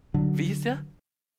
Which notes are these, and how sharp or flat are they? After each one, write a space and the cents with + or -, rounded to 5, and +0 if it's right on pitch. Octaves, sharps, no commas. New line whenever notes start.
D3 +0 F#3 +0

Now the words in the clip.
Wie hieß der?